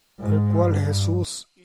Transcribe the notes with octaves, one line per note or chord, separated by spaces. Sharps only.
G#2
G2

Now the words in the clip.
el cual Jesús